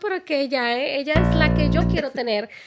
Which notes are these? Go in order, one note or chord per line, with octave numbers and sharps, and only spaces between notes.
A#1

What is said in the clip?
pero que ella, eh, ella es la que yo quiero tener